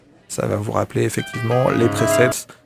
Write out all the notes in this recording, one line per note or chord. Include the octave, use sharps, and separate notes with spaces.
G5
G4
G#4
C#3
G#2
E4
F5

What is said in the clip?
Ça va vous rappeler effectivement les presets